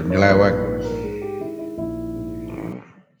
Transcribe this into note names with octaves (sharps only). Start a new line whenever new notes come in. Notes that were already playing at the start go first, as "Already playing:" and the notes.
Already playing: D#3
C#5
A#1 B4
B4
G#2 B4
A#4
G#3 G#4
G4
D#3 E4
E4
A#1 E4
G#2